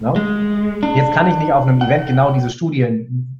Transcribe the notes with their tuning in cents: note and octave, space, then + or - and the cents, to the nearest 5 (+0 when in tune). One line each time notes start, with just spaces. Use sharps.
G#3 -5
D4 +30
G5 -45